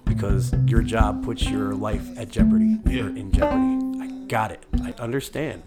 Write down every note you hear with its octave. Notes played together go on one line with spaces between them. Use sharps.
A2
B2
C3
B3
C4
D4
C4
B3
A3
C4
C4
D4
C4
B3